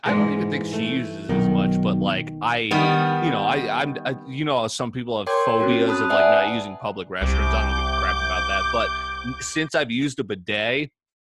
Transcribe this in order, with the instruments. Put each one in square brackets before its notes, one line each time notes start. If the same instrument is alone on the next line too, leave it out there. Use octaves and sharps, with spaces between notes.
[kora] G#2 E3 G#3
A3
[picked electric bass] B1 [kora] D#3
[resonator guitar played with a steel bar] D#3 G3 B3
[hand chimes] A#4 C#5 G5 C6 D6 G#6
C4 C#4 F#4 A4
A5 B5 D#6 F#6
B4 D5 E5 F#5 G#5 A5
[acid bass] C2 [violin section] D6 G6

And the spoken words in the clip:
I don't even think she uses as much, but like I, you know, I, I'm, I, you know, some people have phobias of like not using public restrooms. I don't give a crap about that. But since I've used a bidet,